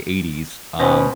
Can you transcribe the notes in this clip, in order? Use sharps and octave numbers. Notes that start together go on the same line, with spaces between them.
B2 C#4 B4 C5 G5